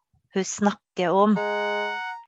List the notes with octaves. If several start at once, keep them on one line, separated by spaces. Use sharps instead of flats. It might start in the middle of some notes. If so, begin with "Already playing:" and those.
G#3 F#5 A#5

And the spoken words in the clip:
hun snakker om.